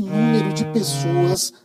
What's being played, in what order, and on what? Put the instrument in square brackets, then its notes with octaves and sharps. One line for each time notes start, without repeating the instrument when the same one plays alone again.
[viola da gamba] D#3
C#3